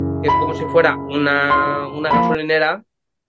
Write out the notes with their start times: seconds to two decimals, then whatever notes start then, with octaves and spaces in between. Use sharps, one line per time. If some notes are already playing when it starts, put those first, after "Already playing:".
Already playing: F#2 C#3 E3
0.28 B5
1.50 C6
2.11 F3 A#3 B5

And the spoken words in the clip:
que es como si fuera una, gasolinera